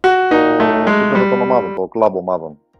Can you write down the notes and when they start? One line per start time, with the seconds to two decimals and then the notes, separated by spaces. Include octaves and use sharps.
0.04 F#4
0.31 D#4
0.60 A3
0.87 G#3
1.15 G3